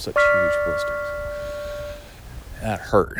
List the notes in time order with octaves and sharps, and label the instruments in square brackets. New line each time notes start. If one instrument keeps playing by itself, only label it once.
[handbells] D5 C#6 F6 B6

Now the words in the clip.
such huge blisters. That hurt,